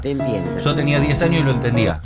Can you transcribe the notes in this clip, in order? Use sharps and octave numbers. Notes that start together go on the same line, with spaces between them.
C#3 E5
A#3
E3
C#2
C#3
A#3
E3 C#5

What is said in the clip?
te entiendo. Yo tenía 10 años y lo entendía,